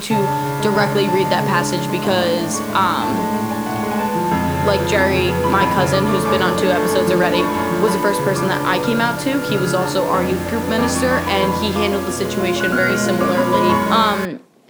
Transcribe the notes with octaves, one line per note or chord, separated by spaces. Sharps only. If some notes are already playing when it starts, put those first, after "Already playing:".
C#3 A5
D4
C#3
G#3
C#3
D4
C#3 A5
G#3
C#3
D4
C#3
G#3
A2
D4
A2
G#3 C#6
A2
D4
A2 A5
G#3
A2
D4 G#5
A2 F#5
G#3
G#5
B3 A5
F3
F2
C#3
B3
F3
F2
C#3
B3
F3 B5
F2
C#3
D4 D6
A3 D6
F#2 D6
F3
D4
A3
F#2
F3
D4
B5
A3 C#6
F#2
F3
D4 B5
B3
C#3
F3 D6
D4
B3
C#3 F6
F3
D4
B3 F6
C#3
F6
F3
D4
B3
F2
F3
D4
B3
F2 D6
F3 C#6
D4 C#6
B3 B5
F2
F3
F4 D6
C#4
B2
G#3
F4
C#4 F#6
B2 F6
G#3
F4
C#4 D6
B2 B5
G#3 B5
F#2 C#6
G#3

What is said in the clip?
to directly read that passage because um, like jerry my cousin who's been on two episodes already was the first person that i came out to. He was also our youth group minister and he handled the situation very similarly. Um,